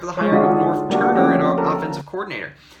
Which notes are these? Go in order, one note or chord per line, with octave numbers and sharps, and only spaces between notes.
G#3 C#5
D3 D4 D#4 F4 F#4 G#4
G3 A#3 D4 F#4
F3 A3 C4 C#4 G4
A4 A#4